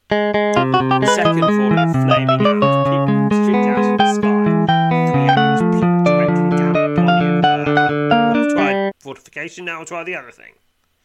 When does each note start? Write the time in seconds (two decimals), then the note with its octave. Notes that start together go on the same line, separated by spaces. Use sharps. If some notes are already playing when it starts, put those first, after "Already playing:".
0.12 G#3
0.34 G#3
0.56 C3 F4
0.74 F#4
0.80 C3
0.91 G4
1.02 G#3
1.08 B4
1.25 E3 D#5
1.42 D#5
1.48 G#3
1.71 E3
1.77 F5
1.94 C3
2.11 D#5
2.17 C3
2.29 E5
2.40 G#3
2.45 D5
2.62 C#3 C#5
2.86 C#3
3.08 G#3
3.31 G#3
3.54 B3
3.77 G#3
3.99 G#3 G5
4.23 G#3
4.46 E3
4.69 E3 G5
4.91 B3
5.14 C#3
5.29 G5
5.37 A3 F#5
5.60 F3
5.83 F3
6.06 D3 D5
6.28 F3
6.52 D3
6.75 D3 D#5
6.98 F3
7.08 F5
7.21 D3
7.43 D3 F#5
7.67 D3
7.77 F#5
7.89 D3
8.11 A#3 F5
8.35 D4
8.58 G3